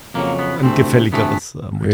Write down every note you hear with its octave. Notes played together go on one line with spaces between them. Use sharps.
F2 C#3 F#3 A#3
B3
B3
D2 C3 E3 A3 C4
D2 C3 E3 A3 B3